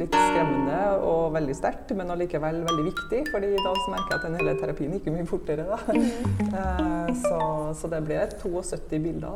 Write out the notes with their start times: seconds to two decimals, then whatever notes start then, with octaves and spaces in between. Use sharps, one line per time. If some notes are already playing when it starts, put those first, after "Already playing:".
0.12 F#3 D4 A#4
2.68 D6
2.97 F6
3.26 A6
3.58 B5
3.75 B5
3.97 D6
4.11 F#6
4.39 G4
5.95 A#3
6.25 G2
6.40 G#3
6.64 C#2
6.79 D#4
7.08 B3
7.24 D5
7.40 A5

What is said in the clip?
litt skremmende og veldig sterkt, men allikevel veldig viktig. fordi da merker jeg at den hele terapien gikk mye fortere. da. Mm. Uh, så, så, det ble 72 bilder.